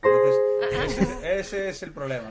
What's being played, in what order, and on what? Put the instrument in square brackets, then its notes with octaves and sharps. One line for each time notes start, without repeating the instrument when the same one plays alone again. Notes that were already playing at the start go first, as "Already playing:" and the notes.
[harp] G#4 C5 C6 A#6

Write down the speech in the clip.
Entonces, ese, ese es el problema.